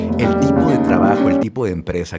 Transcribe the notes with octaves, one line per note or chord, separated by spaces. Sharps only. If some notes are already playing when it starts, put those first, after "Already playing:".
Already playing: F1
D#2
G3
C#3
D#2
D#4
D#2
G3
C#4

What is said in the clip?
el tipo de trabajo, el tipo de empresa.